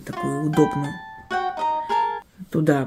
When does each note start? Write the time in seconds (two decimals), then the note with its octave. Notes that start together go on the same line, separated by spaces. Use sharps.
0.13 F4 F#4
0.53 G5 B5
0.84 A5
1.31 F#4 F#5 G5
1.57 D#4 D#5 A#5
1.89 G#4 A#4 G#5 A5